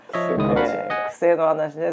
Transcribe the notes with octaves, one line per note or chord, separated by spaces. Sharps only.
F3 C#5 D#5 E5
C#2 D#3 G#3 E4 D#6
D4 F#4 A#4 F5 F#5 B5
F5
D#5 F#5 G#5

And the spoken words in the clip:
癖の話なんだえー癖の話ね。